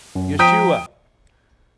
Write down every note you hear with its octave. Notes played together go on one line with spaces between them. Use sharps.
F#2
F3 G5 A#5 D#6 B6